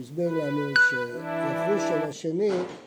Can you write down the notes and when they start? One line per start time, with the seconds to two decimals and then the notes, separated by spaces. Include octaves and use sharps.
0.22 B4
0.76 F#6
1.11 E3 D4 E4